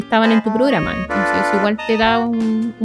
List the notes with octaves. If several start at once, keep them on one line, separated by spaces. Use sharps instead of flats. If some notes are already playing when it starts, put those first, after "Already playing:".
C5 D#5 F5 G#5 A5 B5
A3
C#5 D#5
D4 F4 A4 B4 D5
D#5 A5 A#5 D#6
F#4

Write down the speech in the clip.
estaban en tu programa. Entonces igual te da un,